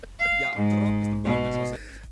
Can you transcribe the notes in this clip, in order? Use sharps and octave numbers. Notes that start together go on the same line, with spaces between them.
F5
G#2
B2